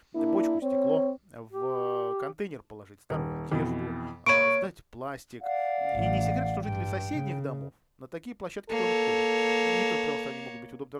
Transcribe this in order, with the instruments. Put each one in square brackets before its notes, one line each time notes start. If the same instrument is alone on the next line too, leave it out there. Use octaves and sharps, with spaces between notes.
[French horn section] A#3 D4 [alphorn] E4
[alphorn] C4 [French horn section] C#5
[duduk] G4
[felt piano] D#1
F2 B2 E3
[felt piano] A#3 B5 D#7 [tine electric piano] C#5 C#6 [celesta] D7
[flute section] D5 F5 F#5
[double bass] A1
[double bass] G2 [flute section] G5
[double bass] C#3
[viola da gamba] A#3 C#5 [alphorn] A4